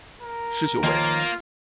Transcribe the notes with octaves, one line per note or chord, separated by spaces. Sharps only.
A#4
D#3 F3 A#3 F4 C#5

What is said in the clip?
施修伟，